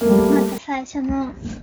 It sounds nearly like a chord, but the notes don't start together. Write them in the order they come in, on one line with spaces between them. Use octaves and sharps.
A#3 A3 G3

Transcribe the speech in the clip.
また最初の